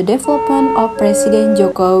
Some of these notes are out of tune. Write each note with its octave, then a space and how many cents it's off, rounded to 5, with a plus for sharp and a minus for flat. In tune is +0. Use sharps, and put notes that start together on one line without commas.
A4 +0 A#5 -35
D4 -20 C#5 -20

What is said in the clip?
development of President Joko